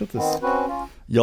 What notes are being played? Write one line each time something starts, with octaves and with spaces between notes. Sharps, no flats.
D#3 B3 C4
C4 C#4 F#4 B4
C#4 F4